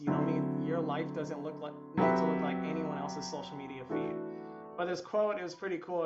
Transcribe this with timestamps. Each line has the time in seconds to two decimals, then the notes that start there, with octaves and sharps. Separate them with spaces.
0.07 D3 F#3 C4 E4
1.97 F#3 C4 G4 B4 E5
3.89 E3 A3 D4 F#4